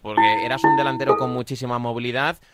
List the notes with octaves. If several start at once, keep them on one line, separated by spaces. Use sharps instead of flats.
E4
E4
A4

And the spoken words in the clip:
Porque eras un delantero con muchísima movilidad,